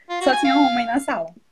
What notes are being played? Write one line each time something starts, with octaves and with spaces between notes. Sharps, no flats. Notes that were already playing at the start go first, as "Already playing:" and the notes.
F4
F#4
G#5
F5